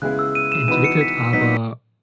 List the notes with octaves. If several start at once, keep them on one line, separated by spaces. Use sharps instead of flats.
C#3 G#3 B3 E4 G#4 F#6
E6
D#7
E7
E3 B3 D#4 F#4 B4 D#7
C#7
B6
F#3 B3 D#4 B6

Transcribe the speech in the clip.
entwickelt aber